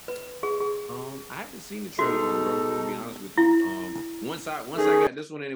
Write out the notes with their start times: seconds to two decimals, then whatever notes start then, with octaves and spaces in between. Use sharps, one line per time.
0.08 B4
0.43 G#4
0.60 G#4
1.99 B2 G#3 D#4 F#4 A4
3.38 E4
4.75 D#3 A3 C#4 G#4